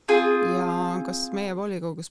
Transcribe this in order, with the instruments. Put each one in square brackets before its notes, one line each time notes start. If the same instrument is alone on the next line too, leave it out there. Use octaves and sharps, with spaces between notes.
[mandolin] C4 F4 G#4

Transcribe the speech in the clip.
ja kas meie volikogus